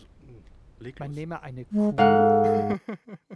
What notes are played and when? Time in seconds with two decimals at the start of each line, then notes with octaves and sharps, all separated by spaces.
1.72 G#3
1.98 G#2 A4 F5 F#5